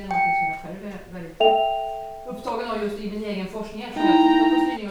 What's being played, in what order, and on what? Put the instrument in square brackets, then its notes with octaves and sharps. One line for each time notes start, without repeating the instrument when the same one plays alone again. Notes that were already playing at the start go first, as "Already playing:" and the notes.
[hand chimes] G5
[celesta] A4 E5 G5 F7
[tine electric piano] D#4 E4 [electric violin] G5 A#5